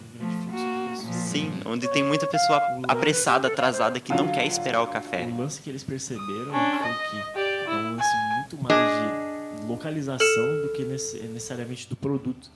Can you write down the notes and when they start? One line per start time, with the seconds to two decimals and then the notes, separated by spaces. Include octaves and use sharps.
0.19 F3 A3
0.51 A#3 F#4
1.03 A#2 F3
1.84 C#5
2.34 F5
2.92 A#4
3.11 B4
3.26 G4
3.45 A4
3.58 F5
3.72 C5
4.10 D3 F#3 F4
6.16 D#6
6.52 C#4 D4
6.82 D#5
7.35 G4 D5
7.67 E4
7.98 G#5
8.70 D4 G#4 D#5
10.20 A4 F6 C#7 E7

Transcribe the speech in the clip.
Um grande fluxo de pessoas. Sim, né? onde tem muita pessoa O lance- apressada, atrasada, que não quer esperar o café. O lance que eles perceberam foi que é um lance muito mais de localização do que nece- necessariamente do produto.